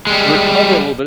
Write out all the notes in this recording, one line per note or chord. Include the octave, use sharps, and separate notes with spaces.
G3 G#3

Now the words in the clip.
recover a little bit.